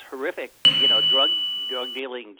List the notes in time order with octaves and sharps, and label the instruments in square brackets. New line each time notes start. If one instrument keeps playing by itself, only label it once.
[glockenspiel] F#7